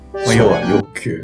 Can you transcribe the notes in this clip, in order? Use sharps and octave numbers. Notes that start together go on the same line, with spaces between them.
G4 D5
C2 A2 C#3 F#4
D4 F#5 G#5
G1 A#3 G5 F#6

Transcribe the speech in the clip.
まあ、要は欲求。